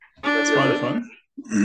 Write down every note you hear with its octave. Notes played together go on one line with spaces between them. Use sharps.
D4